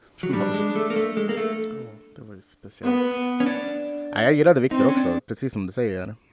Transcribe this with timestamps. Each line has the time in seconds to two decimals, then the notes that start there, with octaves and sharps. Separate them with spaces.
0.23 F#3
0.33 G3 D4
0.54 G#3
0.76 A3
0.90 A#3
0.96 A3
1.17 G#3
1.29 A#3
1.37 A3
2.83 B3
3.40 C#4
3.46 D4
4.71 C4 D#4
4.79 D4
4.89 C#4
4.97 D4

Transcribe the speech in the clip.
från laget. Ja, det var ju speciellt. Nej, jag gillade Viktor också, precis som du säger.